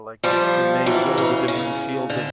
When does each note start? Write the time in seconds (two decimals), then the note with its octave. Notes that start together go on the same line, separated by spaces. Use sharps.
0.24 F3 G3
0.86 E3 F#3
1.18 C#3
1.48 C#3
2.10 D3